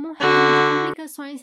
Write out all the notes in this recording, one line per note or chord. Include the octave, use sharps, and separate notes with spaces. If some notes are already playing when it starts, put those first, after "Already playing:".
D3 F#4